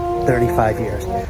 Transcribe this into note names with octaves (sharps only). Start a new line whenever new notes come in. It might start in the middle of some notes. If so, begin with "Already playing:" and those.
Already playing: F4
D#3 F#3
A#2
F3 A3
E2
C#3 E3
B2
F#3 A#3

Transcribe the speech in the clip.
35 years.